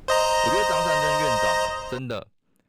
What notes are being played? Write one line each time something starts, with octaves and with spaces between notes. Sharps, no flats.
C5 D#5 A#5